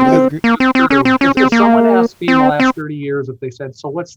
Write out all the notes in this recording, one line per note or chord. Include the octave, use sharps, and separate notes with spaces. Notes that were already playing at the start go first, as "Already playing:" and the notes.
Already playing: C4
A#3
C4
C4
C#4
C4
C#4
C4
A#3
C4
C4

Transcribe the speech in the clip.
But I agree. It's true. If if someone asked me in the last 30 years, if they said, "So what's